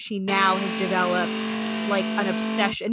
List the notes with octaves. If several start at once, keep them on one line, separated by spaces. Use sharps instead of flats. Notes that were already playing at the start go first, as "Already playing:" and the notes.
A3 G4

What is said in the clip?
she now has developed like an obsession.